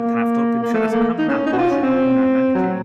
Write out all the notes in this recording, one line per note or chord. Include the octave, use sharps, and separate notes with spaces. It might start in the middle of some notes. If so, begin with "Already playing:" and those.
Already playing: A#3
A#3
A3
A#3
D#4
C#4
D#4
F#4
F4
C#4
C4
F#3